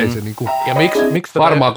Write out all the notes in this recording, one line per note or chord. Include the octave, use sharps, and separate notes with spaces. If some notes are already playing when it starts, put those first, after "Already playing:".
E5 G5 A#5 B5
C#5 D#5 B5
C4 D4 E4 G#4 D#5 E5 G#6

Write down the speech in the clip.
Ei se niinku, ja miksi, miksi varmaan tätä...